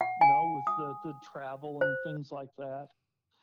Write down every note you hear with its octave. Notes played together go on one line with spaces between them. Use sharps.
F#5
G#5
D#6
C5